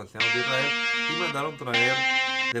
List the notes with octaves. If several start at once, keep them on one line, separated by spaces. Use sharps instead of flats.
A#3
C4